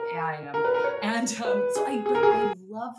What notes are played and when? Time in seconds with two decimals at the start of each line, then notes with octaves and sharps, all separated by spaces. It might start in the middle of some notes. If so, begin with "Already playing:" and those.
Already playing: A#4
0.54 A#4
0.64 B4
0.74 A#4
0.84 C#5
1.45 B4
1.75 G#4
2.06 G#4
2.15 A#4
2.23 G#4